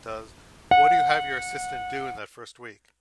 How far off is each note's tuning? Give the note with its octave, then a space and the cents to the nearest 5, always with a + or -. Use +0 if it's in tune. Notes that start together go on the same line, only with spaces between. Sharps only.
F#5 -25